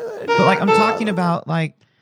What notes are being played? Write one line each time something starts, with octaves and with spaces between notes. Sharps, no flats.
A#4
A4